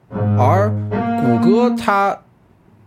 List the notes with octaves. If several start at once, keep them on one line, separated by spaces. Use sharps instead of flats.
G#2
A#3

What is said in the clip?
而谷歌它